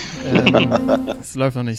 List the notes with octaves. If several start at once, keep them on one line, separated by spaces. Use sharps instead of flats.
F2 A#3 C4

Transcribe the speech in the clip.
ähm, es läuft noch nicht.